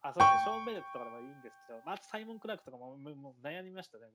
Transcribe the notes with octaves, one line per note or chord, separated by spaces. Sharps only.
G5 C#6